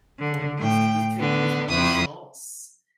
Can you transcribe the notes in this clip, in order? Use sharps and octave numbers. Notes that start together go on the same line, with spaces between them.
D3
A2 G5
D3 B3
F2 E4 D#6